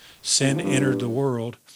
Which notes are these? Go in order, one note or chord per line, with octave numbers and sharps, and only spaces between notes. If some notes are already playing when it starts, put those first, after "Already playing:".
C3
A2
F3
G2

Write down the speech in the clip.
sin entered the world